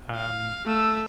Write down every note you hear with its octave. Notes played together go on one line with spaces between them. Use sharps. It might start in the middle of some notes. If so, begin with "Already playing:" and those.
F5
A3 E6